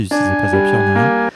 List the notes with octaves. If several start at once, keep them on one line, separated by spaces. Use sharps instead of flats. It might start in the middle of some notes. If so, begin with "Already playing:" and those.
D4 G#5
G3
A#3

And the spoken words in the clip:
Ils n'utilisaient pas Zapier ni rien.